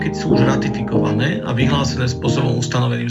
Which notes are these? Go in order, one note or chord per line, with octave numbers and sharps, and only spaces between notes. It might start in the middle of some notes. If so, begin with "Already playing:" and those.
Already playing: D#2 D#3 G#3
C2 A#2 G#3 D#4 A#4
D#3 A#3 D#4 G#4 C5
F1 D#2 D#3 A#3
D#3 A#3 F4 A#4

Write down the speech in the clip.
keď sú už ratifikované a vyhlásené spôsobom ustanoveným